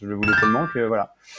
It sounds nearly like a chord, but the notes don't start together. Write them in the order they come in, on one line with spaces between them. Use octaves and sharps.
E7 F6 G6 A6 D6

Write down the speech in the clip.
Je le voulais tellement que voilà.